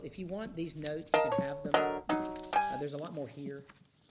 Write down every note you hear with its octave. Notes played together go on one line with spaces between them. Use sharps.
A#4 D#5 F5 A5
C#5
D3 F#3 A#4 D#5
F#3 D#4
G3 G#5